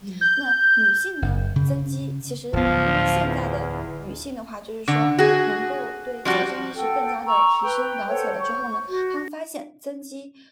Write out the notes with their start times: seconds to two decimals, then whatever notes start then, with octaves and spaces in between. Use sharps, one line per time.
0.21 G6
1.22 F#1
1.56 C#3
2.53 D1 D2 F3 B3
3.25 E2
4.88 D3
5.19 F#4 G#4
6.25 F3 G3 F#4
6.76 A4 F#5 G5
7.26 A#5 C#6 E6
7.63 B4 G5
8.08 A4 C5 C#5 F#5
8.38 C#6 G6
8.89 F#4